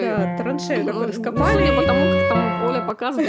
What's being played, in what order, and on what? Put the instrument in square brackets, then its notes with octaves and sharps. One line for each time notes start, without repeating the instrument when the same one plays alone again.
[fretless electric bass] F3
[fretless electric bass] C#2 D#3 [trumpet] C#5
[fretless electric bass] F#2
[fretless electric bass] F3 [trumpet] E5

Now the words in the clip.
да, да, траншею такую Ну, раскопали. Судя по и- тому, как там Оля показывает,